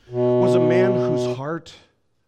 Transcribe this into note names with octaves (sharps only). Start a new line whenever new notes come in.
B2